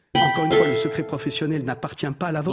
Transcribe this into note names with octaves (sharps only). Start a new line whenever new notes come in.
G5 B5
A4 E5 F5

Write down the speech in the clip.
Encore une fois, le secret professionnel n'appartient pas à l'avocat.